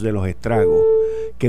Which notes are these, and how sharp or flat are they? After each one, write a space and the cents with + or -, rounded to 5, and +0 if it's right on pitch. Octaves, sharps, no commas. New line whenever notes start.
A4 +10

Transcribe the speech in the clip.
de los estragos que